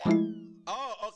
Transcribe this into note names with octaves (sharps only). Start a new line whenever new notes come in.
F3 G#3 A3 E4